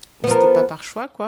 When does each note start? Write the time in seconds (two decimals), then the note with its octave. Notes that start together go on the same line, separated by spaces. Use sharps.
0.24 B3
0.27 F3
0.31 A#4